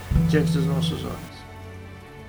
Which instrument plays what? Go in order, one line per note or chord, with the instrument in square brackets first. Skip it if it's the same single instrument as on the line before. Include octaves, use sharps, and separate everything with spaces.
[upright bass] D3 E3